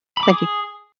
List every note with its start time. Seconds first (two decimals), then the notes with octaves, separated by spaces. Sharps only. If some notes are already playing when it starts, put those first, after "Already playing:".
0.17 B5
0.23 D6
0.29 G#4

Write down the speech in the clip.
Thank you.